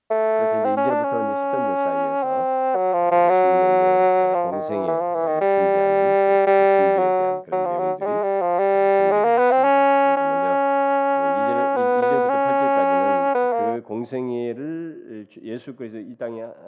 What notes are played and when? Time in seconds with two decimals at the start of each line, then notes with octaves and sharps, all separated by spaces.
0.10 A3
0.65 C4
0.77 C#4
0.90 D4
1.04 C#4
2.23 C4
2.76 F#3
2.94 F3
3.11 F3
3.29 F#3
4.34 F3
4.52 D#3
4.69 E3
4.88 E3
5.01 F3
5.15 E3
5.27 D#3
5.41 G3
6.47 G3
6.99 F#3
7.52 F#3
7.65 F3
7.79 F#3
8.01 G3
8.05 G#3
8.23 G3
8.41 F3
8.59 G3
9.11 G#3
9.25 A#3
9.38 B3
9.52 C4
9.64 C#4
10.17 C#4
11.76 B3
12.02 B3
12.29 C#4
13.34 B3
13.53 A#3